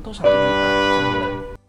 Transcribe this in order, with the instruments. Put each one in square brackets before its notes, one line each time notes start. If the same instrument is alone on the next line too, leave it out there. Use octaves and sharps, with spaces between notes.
[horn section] G2 B4 [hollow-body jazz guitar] D5